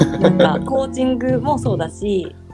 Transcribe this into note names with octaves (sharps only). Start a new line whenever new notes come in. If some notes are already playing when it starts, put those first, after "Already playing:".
Already playing: A#3 C#4 E4
D#3 F#3
B2 D#3
G#2 B2
A#2 C#3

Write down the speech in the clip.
なんかコーチングもそうだし